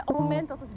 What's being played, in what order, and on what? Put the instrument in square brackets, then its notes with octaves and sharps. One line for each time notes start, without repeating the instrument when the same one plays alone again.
[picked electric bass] C4
D4
D#3